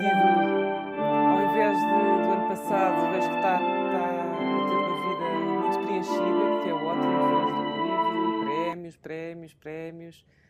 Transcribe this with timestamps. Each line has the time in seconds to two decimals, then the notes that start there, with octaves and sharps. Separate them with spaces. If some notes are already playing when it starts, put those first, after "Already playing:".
Already playing: G5
0.11 E3 G3 D4
0.95 D3 A3 D4 A5
1.80 A3 D4 F4
2.65 E3 B3 D4 F4 A5
3.51 G3 C4 F4
4.35 D3 G3 C4 C6
5.20 G3 B3 E4 B5
5.63 A5
6.05 A3 D4 F4 B5
6.90 D3 A3 C4 F4
7.76 A3 E4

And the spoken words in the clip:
Tem tido, ao invés de, do ano passado, vejo que está está a ter uma vida muito preenchida, que é ótimo, feiras do livro, prémios, prémios, prémios,